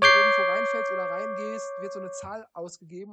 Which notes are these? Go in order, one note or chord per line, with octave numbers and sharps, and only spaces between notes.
C#5 D6 G6 C7